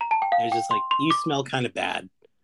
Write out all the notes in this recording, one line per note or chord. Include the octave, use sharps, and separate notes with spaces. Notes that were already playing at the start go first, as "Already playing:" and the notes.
A#5
A5
G5
F5
G5
C6
C6
D6